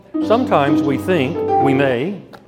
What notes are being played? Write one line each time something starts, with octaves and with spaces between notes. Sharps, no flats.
D#4
G2 D4
G2
G2 D#4
G2
G3
G2 A4
G4
D#3 F4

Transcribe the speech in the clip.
sometimes we think, we may,